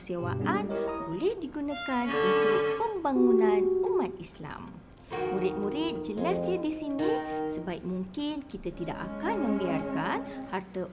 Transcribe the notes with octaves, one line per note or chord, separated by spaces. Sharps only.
G2 B2 G4
G3 B3 C#4 D4 G#4
G3 G#3 F4
E4 G4 A#4 C#5 D#5
E4 C#5 A#5 D#6
F5
D3 C#4
F#4 G4
F2 D#3 F#4
F2 G#3
D#4
D#3
G#3 C#4